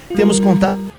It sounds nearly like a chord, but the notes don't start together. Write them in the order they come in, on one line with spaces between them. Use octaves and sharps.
F4 G3 A#4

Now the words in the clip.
Temos contato